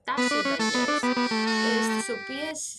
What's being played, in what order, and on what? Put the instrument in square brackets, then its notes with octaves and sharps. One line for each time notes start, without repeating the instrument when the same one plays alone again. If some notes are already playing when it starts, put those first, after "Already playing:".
[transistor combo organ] B3 [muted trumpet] B4
[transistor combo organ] D4
C#4
[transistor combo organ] A3 [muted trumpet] A4
[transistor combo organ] B3
D4
[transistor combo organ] B3 [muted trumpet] G4
[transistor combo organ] B3
A3
[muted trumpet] F#4
G4